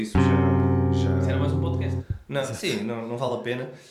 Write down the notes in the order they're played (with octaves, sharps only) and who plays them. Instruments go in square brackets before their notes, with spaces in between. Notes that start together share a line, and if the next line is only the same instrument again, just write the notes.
[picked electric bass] F#2 C3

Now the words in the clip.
isso, que já. já... Isso era mais um podcast. Não, sim, não, não vale a pena.